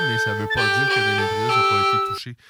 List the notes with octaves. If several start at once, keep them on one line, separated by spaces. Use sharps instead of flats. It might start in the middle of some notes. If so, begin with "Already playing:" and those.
Already playing: A4 G6
A6
G4 G6
G4
A4
G4 E6